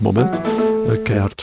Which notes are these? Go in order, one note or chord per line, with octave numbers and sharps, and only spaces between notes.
F#3 F#4
E3 E4
A3 A4
A3 A4